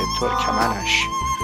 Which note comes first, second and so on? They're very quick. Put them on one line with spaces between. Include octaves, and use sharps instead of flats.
B3 B4 C4